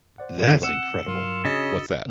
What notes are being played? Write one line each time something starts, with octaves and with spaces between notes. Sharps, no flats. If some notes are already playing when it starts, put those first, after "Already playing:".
C5 D5 F#5
C4 F#5 E6 C#7 E7
G2 F#3 F4 A#4
C#3 D4 F#4 D#5 A6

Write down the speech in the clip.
that's incredible. What's that?